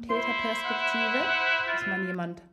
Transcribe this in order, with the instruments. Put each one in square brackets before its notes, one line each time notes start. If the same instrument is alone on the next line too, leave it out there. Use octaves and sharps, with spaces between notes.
[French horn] E4 [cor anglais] C5 [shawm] C6
[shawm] F#5
F4